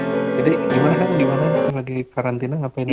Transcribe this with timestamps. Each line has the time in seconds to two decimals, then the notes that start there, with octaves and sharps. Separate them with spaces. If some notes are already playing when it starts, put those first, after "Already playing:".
Already playing: C3 F3 A3 C#4
0.14 B4
0.28 B4
0.42 A#4
0.56 B4
0.70 C3 F3 A#3 D4 F#4
1.12 C5
1.22 C#5
1.33 D5
1.44 C5
1.54 B2 G#3 C4 C#5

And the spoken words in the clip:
jadi gimana kan gimana Han? kalau lagi karantina ngapain aja?